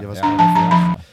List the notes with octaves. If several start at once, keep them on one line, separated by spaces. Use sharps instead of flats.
D4 A#5
F3 A5
F3 A#5
F3 B5